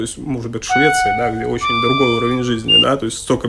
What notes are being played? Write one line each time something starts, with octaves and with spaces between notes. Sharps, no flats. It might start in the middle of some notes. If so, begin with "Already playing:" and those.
F#5
D6
F7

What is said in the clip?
есть, может быть, в Швеции, да, где очень другой уровень жизни, да, то есть, столько